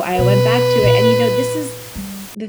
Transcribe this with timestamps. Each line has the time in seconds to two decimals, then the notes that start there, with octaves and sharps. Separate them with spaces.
0.18 B2 B4
0.81 A#2 E4
1.96 G3